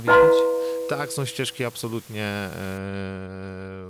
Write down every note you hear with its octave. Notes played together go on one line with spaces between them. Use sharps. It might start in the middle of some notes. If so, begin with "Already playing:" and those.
E4 B4 D#5 F5 A#5 C6